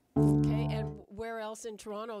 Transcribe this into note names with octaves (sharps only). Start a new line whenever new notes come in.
D2